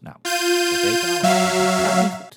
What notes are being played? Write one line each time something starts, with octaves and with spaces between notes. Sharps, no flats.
F4 G6 D#7
F#3 E5 F5